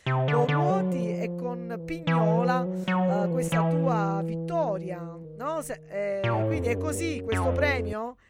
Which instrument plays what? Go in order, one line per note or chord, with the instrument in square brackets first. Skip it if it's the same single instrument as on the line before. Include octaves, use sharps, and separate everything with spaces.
[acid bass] C3
D3
D3
F#3
F3
E3
E3
F3
F#3
F#3
F3
F#3
F3
E3
E3
D#3
A#2
A#2
A2
F2
G2
F#2
G2
F#2
F#2
F2